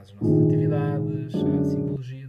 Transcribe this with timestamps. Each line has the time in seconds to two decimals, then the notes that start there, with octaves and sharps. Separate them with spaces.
0.21 A#1 G#2 D#3 G#3
1.34 F#2 D3 G#3 D4